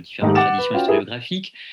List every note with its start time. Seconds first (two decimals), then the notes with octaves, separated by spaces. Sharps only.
0.22 G#2 D#3 A3 D#4 G4
0.35 F#5 D6 A6 E7
0.58 B4
0.74 C#4 F4 F#4 G5
0.88 E4 G4 G#4 A#4